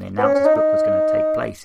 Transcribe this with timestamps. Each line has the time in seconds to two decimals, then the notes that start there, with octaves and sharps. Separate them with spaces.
0.18 B3
0.24 C#4
0.35 C#4
0.45 D#4
0.56 D#4